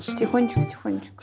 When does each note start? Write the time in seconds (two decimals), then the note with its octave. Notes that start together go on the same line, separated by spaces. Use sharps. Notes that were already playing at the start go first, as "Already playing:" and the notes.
0.08 A#3
0.24 G4
0.41 G4
0.56 A#2 D3 G4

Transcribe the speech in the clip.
Тихонечко, тихонечко.